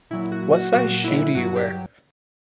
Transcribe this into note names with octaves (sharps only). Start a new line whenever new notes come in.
A#2 F#3 E4
F#4
F#4
A#2 F#3 F#4
F#4
E4
G2 F#3 F#4
G4